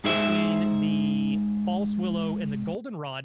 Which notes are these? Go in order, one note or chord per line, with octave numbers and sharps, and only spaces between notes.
G#2 D#4 G#4 C5 E5